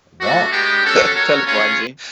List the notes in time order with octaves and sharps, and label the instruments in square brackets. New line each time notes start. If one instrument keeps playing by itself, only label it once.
[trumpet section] A3 D4 F#4
G#3 B3 D4 G4
C#4 F#4 A4 C#5 F#5
F#4 A#4 C#5
C#4 F4 G#4 C#5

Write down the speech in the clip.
What? that? Tell him, Vimesy.